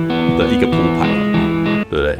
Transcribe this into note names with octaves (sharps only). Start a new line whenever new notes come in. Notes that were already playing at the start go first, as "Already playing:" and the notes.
Already playing: E3
B3
B3
E3
G#3
E3
G#3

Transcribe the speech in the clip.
的一个铺排嘛，对不对？